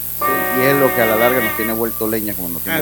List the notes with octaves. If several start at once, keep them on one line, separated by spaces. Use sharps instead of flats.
F#3 D#4 D5